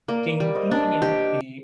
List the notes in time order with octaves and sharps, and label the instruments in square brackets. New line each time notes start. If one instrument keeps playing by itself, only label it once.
[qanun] A#3 [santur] A#4 D5
[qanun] G3
[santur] C5 D#5
[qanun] D4
[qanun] G4 [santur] C5 D#5